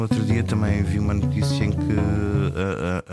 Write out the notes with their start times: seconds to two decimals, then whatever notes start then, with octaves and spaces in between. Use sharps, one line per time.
0.11 C#3 B3
0.29 F#2
0.48 F#2
0.67 E2
0.85 C#3
1.04 E2
1.22 C#3 B3
1.41 C#3
1.50 C#4
1.60 E2
1.78 C#3 D4
1.97 E2
2.15 E2
2.34 C#3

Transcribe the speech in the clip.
outro dia, também vi uma notícia em que a,